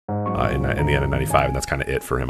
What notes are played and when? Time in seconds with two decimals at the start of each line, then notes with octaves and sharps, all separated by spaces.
0.08 G#2
0.26 F#3 C#6
0.44 A#1
0.60 G#2
0.78 G#1 A#5
0.95 F#2
1.12 G#1
1.30 G#1 G#5